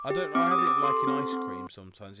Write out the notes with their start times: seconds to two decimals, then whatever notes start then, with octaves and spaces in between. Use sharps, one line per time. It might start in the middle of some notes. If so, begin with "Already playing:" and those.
Already playing: D6
0.10 G4
0.35 C4 D6
0.51 D#6
0.59 G4
0.67 D6
0.83 A4 C6
1.07 C4
1.33 C4